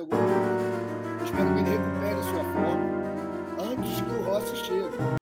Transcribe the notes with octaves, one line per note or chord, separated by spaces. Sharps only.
A2 F#3 A#3 D4 G#4
G4
F#4
F#4
F4
D#4
E4
F4
F#2 D3 G3 F#4
C5
C#5
C5
F#4
E4
F4
D3 G3 B3 D#4
D#4
E4
F4
E4
D#4
B1 A#2 G3 E4
F4
E4
A#4
B4
A#4
A4
C5
B4
C3 D#3 G#3 A#4